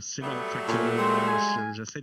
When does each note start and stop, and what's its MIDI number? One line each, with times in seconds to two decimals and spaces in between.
0.22 1.82 54
0.22 1.82 55
0.22 1.82 57
0.22 0.60 59
0.67 0.98 46
0.67 0.87 61
0.98 1.62 56
0.98 1.26 60
0.98 1.56 84
1.28 1.71 80